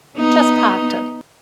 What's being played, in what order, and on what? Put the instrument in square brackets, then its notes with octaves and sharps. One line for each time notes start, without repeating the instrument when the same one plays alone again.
[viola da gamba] B3 D#4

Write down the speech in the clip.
just parked it.